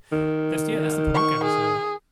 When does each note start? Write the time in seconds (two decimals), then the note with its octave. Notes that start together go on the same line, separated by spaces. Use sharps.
0.12 D#3
1.15 C#6
1.44 G#4